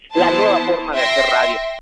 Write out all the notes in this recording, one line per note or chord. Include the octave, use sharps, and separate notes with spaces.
E3 B3 E4 C5 A5
E5 G5 C6 A#6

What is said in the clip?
la nueva forma de hacer radio